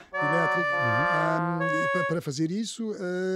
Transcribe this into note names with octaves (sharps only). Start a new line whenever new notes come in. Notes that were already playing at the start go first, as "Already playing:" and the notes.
F#3 D5
F3
C#5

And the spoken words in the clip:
elétrico. Uhum. Um, para, para fazer isso